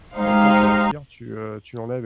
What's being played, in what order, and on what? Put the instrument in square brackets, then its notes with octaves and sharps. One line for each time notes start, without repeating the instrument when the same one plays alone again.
[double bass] G#3 [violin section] D#4 G4 C5 F5